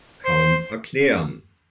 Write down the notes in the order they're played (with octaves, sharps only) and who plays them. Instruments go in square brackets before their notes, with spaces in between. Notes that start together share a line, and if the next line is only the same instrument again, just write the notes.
[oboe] C5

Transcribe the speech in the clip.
kaum erklären.